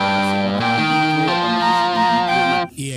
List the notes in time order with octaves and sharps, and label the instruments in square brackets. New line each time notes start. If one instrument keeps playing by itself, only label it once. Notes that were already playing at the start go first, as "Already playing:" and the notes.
Already playing: [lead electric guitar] G2 [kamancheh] G5
[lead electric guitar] A#2 [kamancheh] G5
[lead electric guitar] D#3
F3
[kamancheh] A#5
A#5
G5